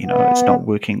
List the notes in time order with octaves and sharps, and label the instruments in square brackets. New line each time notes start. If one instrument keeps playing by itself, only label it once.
[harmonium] B3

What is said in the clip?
You know, it's not working.